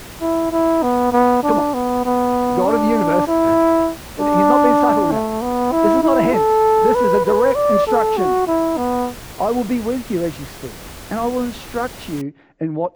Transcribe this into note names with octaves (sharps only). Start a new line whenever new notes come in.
E4
E4
B3
B3
D4
B3
B3
D4
E4
D4
A3
B3
E4
E4
A4
B4
B4
D5
A4
F#4
E4
B3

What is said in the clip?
Come on. God of the universe. He's not being subtle now. This is not a hint. This is a direct instruction. I will be with you as you speak, and I will instruct you in what